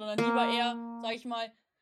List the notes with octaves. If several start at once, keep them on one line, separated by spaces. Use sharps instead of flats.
A#3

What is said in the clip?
Und dann lieber eher, sag ich mal,